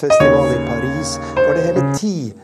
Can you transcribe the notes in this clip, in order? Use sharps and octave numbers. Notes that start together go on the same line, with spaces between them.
D#5
D#2 C#3 C#5
C5
C#3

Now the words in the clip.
festival i Paris var det hele ti